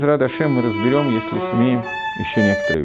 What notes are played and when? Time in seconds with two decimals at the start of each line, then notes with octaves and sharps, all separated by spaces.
0.25 E4
1.34 F#3
1.85 A5
2.35 D5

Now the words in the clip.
Радашем мы разберем, если сумеем, еще некоторые